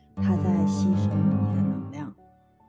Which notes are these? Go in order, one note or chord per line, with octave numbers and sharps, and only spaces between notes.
G2
D3 G3
G2
D3 G3
G#2
D#3 G3 C4
G#2
D#3 G3 C4